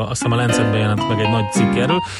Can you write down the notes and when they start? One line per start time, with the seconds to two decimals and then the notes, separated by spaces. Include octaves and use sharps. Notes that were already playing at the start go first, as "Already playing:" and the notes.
0.22 C#4 F4
0.49 B3 D4 F4 C5 D5 D#5
0.98 C#3 E4 B5
1.24 C5 G#5 A#5
1.55 C#3 G3 G#3 A#3 C#4 F4
1.90 A#5